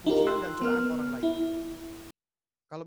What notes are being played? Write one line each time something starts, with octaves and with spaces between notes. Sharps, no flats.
D#4 F4 G4 A#4
C6 E6 F#6
B3 A#4 F6
E4